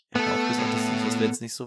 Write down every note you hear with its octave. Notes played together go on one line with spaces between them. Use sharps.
A3 B3 A4
A2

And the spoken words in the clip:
hätte auch gesagt, dass, dass wir jetzt nicht so